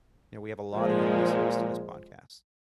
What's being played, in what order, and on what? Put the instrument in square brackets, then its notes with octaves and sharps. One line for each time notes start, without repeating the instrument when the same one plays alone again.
[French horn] A#2 [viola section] F3 G#3